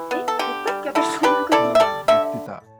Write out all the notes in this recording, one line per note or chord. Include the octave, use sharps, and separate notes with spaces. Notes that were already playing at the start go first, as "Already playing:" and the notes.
Already playing: E3
B3
A4
D3 G4
G3
D3 E4 A4
D4 G4 B4
E4 A4 D5
E5
G3 A4 D5
D3 E5